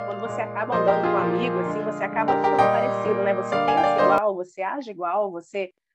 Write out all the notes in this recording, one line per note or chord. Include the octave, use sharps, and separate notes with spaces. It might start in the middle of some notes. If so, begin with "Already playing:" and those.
Already playing: A#2 G#3 D5 F5
A#2 G#3
A#2 F3 A#3 C5 D#5
G4 A#4
F4 G#4
A#2 F3 A#3
D3 G#3
D3 G#3
G4 A#4
G4 A#4
A#2 G3 A#3 D#5 G5
A#2 G3 A#3
D3 G3 A#3 D5 F5
F5 G#5
G5
D5 F5
D3 G3 A#3 C5 D#5